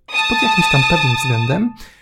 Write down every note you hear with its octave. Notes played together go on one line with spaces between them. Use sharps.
A5 D#6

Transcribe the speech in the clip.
pod jakimś tam pewnym względem